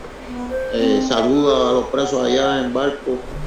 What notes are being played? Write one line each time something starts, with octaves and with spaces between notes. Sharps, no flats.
B3
C5
C4
E5
A4
F#5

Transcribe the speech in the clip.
Eh, saludo a los presos allá en barco.